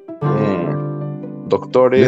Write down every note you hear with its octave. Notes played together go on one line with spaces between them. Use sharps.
D3 G3 C4 F4